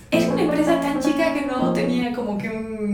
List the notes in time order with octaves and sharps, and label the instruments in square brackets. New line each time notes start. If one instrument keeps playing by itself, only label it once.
[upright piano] A#2 F3 A3 [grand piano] C4
[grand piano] C#4
D4
C#4
C#4
C4
C#4
[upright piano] F3 A#3 D#4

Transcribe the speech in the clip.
Es una empresa tan chica que no tenía como que un,